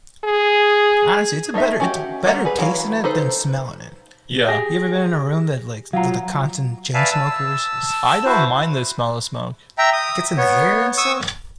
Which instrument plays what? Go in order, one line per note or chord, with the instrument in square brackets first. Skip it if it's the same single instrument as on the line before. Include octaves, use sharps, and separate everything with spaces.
[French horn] G#4
[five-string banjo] A3 D#4 A#4 E5
C#4 F#4 G4
G3 A3 F#5 A#5
G#4 B4
E3 F#3 F5
D#4 A4 B4 C5
[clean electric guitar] G4 G#4 [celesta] A#6
[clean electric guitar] F#3 F4 [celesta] F5 F#5 A#5
[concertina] B4 D5 E5 F5 G#5 A5
A5 E6
E4 F#4 B4 C5
[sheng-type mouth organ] E5 G5 A#5
D#6
B3 C#5
C#6 D#6 E6